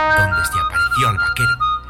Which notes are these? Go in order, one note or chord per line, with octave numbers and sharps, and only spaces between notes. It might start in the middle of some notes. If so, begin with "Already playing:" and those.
Already playing: D#4
G6
F6
D#6
F6
F6
D#6
F6
F6
D#6